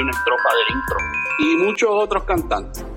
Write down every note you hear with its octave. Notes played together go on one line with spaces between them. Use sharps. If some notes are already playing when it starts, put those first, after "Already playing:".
Already playing: B5 D6 F6
G6
C6 E6 G6 G#6
A6
G#6
G#6
D7
D#7
C#6 F6 E7